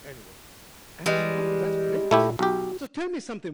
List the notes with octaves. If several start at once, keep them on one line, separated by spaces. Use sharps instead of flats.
E3 G3 G#3
A#2 A3 E4 G4
B1 F#4 G4